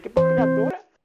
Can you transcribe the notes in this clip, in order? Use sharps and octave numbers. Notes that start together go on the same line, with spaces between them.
E3 C5
C4